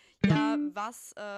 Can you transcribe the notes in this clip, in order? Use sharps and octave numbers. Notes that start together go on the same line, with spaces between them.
G3
D#3
D4